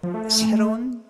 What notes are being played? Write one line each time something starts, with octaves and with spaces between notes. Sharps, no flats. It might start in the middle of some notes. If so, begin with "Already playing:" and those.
F3
A3
A3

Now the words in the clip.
새로운